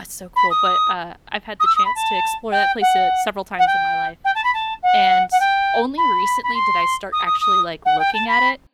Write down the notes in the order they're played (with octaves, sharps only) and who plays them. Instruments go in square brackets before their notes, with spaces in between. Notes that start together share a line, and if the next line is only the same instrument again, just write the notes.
[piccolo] B5
D#6
D#6
E6
D#6
B5
A5
G5
F#5
F#5
G5
G5
A5
B5
A5
F#5
F#5
G5
B5
B5
C6
D#6
D#6
D#6
F#5
G5
A5
B5